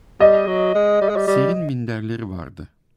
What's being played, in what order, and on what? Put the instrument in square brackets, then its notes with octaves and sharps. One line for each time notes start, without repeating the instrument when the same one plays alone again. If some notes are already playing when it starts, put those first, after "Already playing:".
[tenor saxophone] G3 [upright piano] D#5
[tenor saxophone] F#3
G#3
G3
G#3
G3
G3